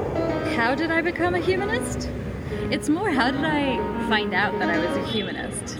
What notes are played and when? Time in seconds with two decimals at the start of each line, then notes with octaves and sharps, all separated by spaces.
0.15 E4
0.29 D#4
1.57 B3
2.51 G#3
3.14 D#4
3.25 B3
3.36 D#3
3.47 E3
3.62 F#3
3.78 G#3
3.93 A#3
4.10 G#3
4.41 F#3
4.52 G#3
4.62 D#4
4.74 D#4
4.89 C#4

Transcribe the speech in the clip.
How did I become a humanist? It's more how did I find out that I was a humanist?